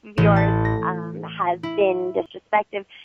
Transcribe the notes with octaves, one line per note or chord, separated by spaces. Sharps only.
A1
A5
A#6
E4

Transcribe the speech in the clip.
of yours um, has been disrespected,